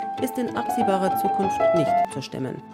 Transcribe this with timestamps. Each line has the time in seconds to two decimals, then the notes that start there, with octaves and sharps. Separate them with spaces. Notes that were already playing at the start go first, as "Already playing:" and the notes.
Already playing: G5
0.55 G#5
0.69 F#5
0.81 G5
1.07 G5
1.25 G5
1.43 G#5
1.60 E5
1.87 F5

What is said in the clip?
ist in absehbarer Zukunft nicht zu stemmen.